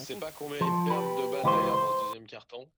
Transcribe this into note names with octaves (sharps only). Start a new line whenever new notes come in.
F3
G4 B4
C#2 E3 G4 B4 C5
C5